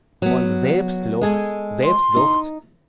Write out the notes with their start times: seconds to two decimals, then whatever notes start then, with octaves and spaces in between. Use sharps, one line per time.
0.22 F#3 B3
1.21 G#3 G#4 A4
1.84 C6
2.16 D#4